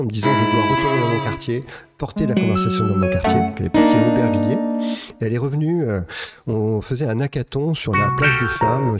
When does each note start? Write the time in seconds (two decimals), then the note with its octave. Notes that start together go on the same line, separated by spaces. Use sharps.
0.23 G#2 E4
0.77 C#3
2.16 G#3
2.37 F#3
2.55 E6
3.03 C#5 D#7
3.24 F#2 A3 F#5
3.74 A#3 D4 D#4
7.93 C2 A2 F#4 C#6
8.22 F#4 G4 A4 F6 G6
8.61 G#1 E2 B2 A#5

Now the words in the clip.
en me disant, je dois retourner dans mon quartier, porter la conversation dans mon quartier elle est partie à Aubervilliers. elle est revenue, euh, on faisait un hackathon sur la place des femmes,